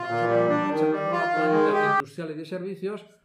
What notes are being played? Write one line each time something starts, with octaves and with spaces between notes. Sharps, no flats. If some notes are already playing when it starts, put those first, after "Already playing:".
Already playing: F4
A#2
G3
D4
D#3
G3
F4
D#3
G#3
G4